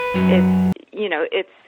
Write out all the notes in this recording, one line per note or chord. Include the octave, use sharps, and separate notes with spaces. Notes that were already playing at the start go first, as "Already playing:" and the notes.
Already playing: B4
F#2 F#3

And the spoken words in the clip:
it's you know it's